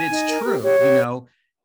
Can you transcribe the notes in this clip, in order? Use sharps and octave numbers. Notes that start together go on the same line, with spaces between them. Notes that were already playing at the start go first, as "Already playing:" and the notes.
Already playing: G#5
D#4
A#4
G4
G4 C#5
G4